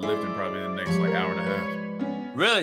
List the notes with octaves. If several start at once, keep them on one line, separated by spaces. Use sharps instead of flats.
G#3 E4 G#4 C5 D5
G#2 F3 G3 C#5
A#4
B4
B3 C#4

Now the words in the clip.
lifting probably in the next like hour and a half. Really?